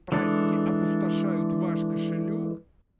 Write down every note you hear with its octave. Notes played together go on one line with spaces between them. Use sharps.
E3 G#3 D4 A4